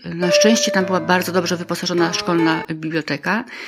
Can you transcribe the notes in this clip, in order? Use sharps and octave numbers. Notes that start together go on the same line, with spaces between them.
D5
A2
G#3
G#3
A4